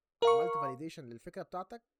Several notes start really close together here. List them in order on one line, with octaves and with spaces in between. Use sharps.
A#4 F5 C#6